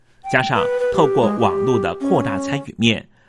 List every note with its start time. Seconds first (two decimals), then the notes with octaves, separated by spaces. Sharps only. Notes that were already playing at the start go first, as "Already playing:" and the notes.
0.24 G5
0.55 B4
0.80 B4
0.94 G4
1.21 G#3
1.39 G4
2.01 C#4